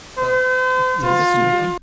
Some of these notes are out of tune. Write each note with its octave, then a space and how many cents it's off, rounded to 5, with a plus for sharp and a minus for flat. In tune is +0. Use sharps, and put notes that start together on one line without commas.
C5 -40
F4 +25